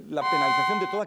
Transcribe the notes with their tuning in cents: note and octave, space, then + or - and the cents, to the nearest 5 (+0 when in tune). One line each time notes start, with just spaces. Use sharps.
F#5 +40 C6 +0